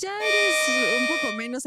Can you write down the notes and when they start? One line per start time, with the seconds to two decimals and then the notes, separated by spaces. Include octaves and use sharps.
0.23 D#5 D6